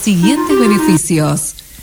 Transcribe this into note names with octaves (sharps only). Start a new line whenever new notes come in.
D#4
F4
G4
F4
D#4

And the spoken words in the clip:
siguientes beneficios.